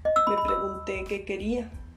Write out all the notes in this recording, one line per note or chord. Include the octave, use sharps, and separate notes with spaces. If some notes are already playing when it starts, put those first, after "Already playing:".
D#5
E6
B5
B5
E6